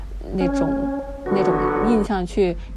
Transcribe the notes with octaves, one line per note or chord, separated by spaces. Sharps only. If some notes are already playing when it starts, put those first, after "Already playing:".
C#4
D3 F#3 B3 F#4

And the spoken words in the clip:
那种那种印象去